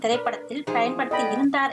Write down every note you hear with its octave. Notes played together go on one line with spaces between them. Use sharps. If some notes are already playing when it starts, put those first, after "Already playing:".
D4 A#4 B4
E3 F3 D#4 G4 G#4 C5
B3 A4 D5 D#5 G5 B5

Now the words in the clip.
திரைப்படத்தில் பயன்படுத்தி இருந்தார்